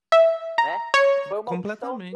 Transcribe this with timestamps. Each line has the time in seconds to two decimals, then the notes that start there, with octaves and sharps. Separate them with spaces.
0.12 E5
0.58 A#5
0.94 C#5